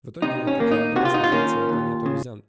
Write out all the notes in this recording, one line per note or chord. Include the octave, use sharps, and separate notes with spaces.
C3 D#4
C#4
D#3 A#3 C#4
D#4
C3 F#4
F4
D#4
F4
D#3 A#3 C#4
D#2
C#3